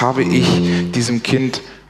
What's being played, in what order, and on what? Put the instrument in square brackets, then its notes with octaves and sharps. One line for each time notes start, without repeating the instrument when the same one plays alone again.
[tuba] F2